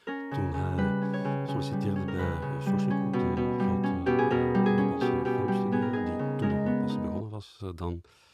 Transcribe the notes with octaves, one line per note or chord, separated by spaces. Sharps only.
C#4 A#4
C#3
C#3
G3 B4
C#4
C#5
C#3
C#3
G3
C#4
A#4
C#3 B4
C#3
G3
C#4
B2
B2
G3
C#4
B2 G4
G#4
B2 A#4
G3
G#4
C#4
B2 G4
B2 G4
G3 G4
B3 G#4
A#4
D#4 G#4
C#3
G#3 A#4
B3
D#4